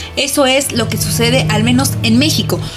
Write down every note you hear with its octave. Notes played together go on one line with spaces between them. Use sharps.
F#2 A2 D#3